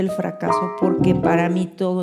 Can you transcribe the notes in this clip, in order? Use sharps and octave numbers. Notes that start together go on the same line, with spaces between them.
D#5
G#4 E5 A#5 C6 D6
C4 E4 G4
E1 D3 F#3 C4
E4 F4 G#4 B4 E5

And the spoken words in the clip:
el fracaso porque para mí todo